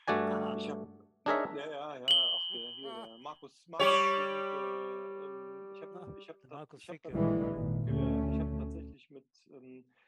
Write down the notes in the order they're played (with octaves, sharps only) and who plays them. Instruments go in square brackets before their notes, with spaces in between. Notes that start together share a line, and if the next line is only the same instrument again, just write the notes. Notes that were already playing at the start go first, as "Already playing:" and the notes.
[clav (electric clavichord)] G2 A3 F#4 D5 G#5
D4 D#4 G#4 A#4 C#5 E5
[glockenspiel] F#7 G7
[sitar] G3 G4 C#5
[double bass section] A#1 A#2 D3 E3 G3 G#3
G#1 A#2
D2 A3 C#4